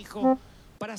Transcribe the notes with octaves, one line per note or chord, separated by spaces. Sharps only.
C4